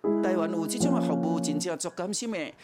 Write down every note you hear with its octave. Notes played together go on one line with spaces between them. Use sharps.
G#3 E4 G#4
F3 A#3 C#4